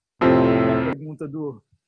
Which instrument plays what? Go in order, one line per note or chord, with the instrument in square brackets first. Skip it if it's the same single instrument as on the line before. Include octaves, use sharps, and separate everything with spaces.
[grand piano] F2 C3 F3 C4 [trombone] A2